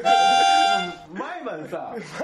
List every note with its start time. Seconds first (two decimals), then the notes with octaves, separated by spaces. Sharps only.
0.06 F5 G5